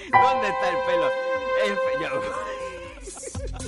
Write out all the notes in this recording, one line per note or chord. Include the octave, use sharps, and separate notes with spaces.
C5 G5 B5 B6